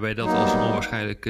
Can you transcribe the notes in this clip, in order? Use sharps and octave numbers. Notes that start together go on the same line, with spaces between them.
F#3 G3 A#3 B3 D#4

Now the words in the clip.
wij dat als een onwaarschijnlijk